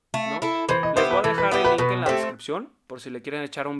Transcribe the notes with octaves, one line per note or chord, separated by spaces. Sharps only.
A3
E4 A4
E3 C5
D#5
B3 E4 G4 C5
B4
E3 A4
B4
B3 E4 G4 B4
B4
B2 B4
A3 C4 G4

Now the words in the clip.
¿no? Les voy a dejar el link en la descripción por si le quieren echar un